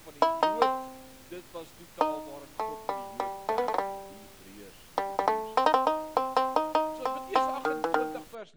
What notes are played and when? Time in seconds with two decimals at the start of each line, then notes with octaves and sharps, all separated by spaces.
0.22 E4
0.43 D#4
0.62 C4
2.01 D#4
2.60 A3
2.89 G3
3.20 G3
3.49 A3
3.58 B3
3.68 A3
3.74 F#3
3.78 G3
4.98 G3
5.19 G3
5.28 A3
5.57 C4
5.66 D#4
5.74 C4
5.87 D#4
6.17 C4
6.37 C4
6.56 D#4
6.75 D#4
7.05 C4
7.36 C4
7.65 D#3
7.84 E3
7.94 D#3